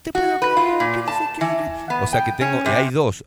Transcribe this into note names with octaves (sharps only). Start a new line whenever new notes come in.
F#4
B4
F4
A#2
A5
E3
B3
G5
C#4
C3